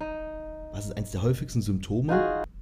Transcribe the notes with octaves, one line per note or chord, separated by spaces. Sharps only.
D#4
D#4 F4 F#4 G#4